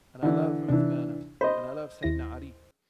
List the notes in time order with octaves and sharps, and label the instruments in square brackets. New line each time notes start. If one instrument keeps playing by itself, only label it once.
[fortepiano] D3 E3
[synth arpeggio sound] C3 D#4 [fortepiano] E3 D4
[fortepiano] C5 D#5 [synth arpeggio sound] B5
[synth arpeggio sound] D#2 E4 A#6